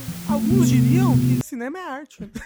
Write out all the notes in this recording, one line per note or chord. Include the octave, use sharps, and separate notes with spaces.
F3
A3
C3 B3
C3
F3
B2